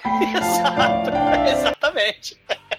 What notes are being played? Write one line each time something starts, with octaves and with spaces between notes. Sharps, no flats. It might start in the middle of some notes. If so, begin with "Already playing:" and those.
A3 G5 B5
F3 F5 A5
A2 D5 F5
D4 G5
F5
E5
C4 D5